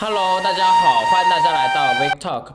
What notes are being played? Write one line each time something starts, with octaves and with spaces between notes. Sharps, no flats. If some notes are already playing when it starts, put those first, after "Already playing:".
A#5
A#5
A#5
G5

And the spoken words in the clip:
Hello，大家好，欢迎大家来到 Week Talk。